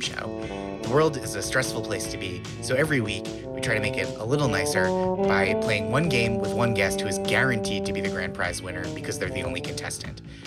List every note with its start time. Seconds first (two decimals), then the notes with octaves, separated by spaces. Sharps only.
0.19 A2
0.49 G2
0.78 A2
2.53 A#2
2.98 A2
3.42 C3
4.29 D3
4.73 F#3
5.17 G3
5.47 A3
5.76 A3
6.05 G3
8.69 D#3
8.99 D3
9.28 C3
9.57 D3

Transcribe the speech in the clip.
show. The world is a stressful place to be, so every week we try to make it a little nicer by playing one game with one guest who is guaranteed to be the grand prize winner because they're the only contestant.